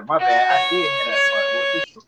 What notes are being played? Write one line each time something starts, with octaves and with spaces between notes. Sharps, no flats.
F#4
C#5
C#5